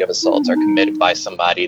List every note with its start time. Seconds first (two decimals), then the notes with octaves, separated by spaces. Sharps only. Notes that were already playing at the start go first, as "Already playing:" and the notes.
0.23 E4
0.33 D4
0.44 B3
0.55 D#4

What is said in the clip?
of assaults are committed by somebody